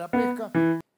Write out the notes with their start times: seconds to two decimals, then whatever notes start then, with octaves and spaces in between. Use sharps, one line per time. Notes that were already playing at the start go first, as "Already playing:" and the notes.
0.13 B3
0.55 E3